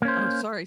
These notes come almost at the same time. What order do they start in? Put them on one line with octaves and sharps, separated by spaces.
A#3 C#4 C5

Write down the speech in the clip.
Oh, sorry.